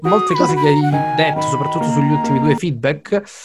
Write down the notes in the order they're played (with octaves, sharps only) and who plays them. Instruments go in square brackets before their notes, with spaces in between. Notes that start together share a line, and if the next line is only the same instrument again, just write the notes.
[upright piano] F#4 [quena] D#6
[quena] C#6
B5
[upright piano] F#4
[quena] B5
A#5
F#5
[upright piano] D#3 [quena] G#5
[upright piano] D#3 [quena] B5
[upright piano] A#3 [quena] A#5
[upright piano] A#3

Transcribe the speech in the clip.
molte cose che hai detto, soprattutto sugli ultimi due feedback,